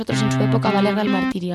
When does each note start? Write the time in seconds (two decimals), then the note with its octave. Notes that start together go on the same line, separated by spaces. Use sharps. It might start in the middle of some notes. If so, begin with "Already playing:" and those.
0.11 C3
0.66 G3
1.07 C4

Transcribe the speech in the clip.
otros en su época, va alegra el martirio,